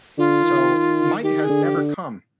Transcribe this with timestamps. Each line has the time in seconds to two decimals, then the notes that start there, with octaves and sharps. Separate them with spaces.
0.18 D3 F4
0.44 D#3
1.23 D#3 G4
1.44 G#4
1.50 D3
1.63 G4
1.76 D3